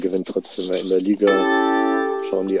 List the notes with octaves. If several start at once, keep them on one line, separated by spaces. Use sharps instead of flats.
C#4 E4 G4 A4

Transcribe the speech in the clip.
gewinnt trotzdem in der Liga schauen die